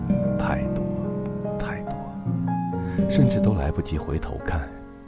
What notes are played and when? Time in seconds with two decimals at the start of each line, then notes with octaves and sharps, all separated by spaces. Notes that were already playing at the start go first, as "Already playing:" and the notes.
Already playing: C2 C3 F3 A#3
0.10 G3
2.26 A#2 F3 C4
2.98 G3
3.23 G3